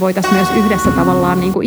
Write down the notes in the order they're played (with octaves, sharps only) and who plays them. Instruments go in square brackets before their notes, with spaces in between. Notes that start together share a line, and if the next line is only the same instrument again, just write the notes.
[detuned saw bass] D#2 [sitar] F#4
[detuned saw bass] C#2 [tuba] C#3 [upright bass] C4